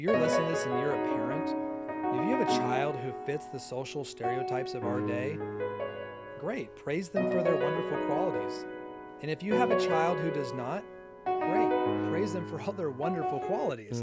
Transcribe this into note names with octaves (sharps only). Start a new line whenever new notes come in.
C#5
B2 G#3 D#5
B4
C#5
G#4
F#4
D#4
C#4
D#4
D#4
F#4
D#4
D#4
B2 G#3 F#4
F#4
G#2 G#3
G#4
B4
C#5
B2 F#3 D#5
D#5
C#5
B4
G#4
D#4
F#4
B4
B2 F#3 B4
C#5
B4
G#4
F#4
D#4
F#4
B4
G#2 G#3
F#4
F#4
G#4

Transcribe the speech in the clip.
you're listening to this and you're a parent, if you have a child who fits the social stereotypes of our day, great. Praise them for their wonderful qualities. And if you have a child who does not, great. Praise them for all their wonderful qualities.